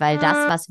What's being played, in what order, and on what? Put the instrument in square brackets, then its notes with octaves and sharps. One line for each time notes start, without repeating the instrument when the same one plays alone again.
[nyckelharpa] D4